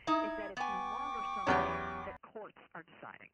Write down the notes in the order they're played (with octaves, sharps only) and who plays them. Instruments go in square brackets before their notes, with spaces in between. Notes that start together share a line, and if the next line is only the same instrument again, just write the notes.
[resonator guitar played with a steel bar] D#4 E4 [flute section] G#6
[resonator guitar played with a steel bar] B3 G#5 [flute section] G5 C#6 D6
[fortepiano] E2 C#4 [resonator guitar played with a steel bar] F#3 B3 G4